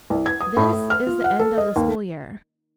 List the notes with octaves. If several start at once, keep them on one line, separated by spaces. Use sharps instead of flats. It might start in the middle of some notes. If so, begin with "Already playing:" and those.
C2
G#6
D#6
A2
A2
F6
F4
F#5
A4
D#5
D#2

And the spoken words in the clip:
This is the end of the school year.